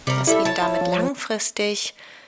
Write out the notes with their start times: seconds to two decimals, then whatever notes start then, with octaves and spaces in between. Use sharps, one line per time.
0.07 C3 G3 A#4
0.27 G3 E4 A4 E5
0.45 C#5 A5
0.62 E4
0.81 F3